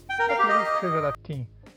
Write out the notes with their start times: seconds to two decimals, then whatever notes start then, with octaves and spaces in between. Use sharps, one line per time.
0.09 G5
0.19 A#4
0.29 F5
0.39 G4
0.49 D#5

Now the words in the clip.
eu acredito que seja da TIM.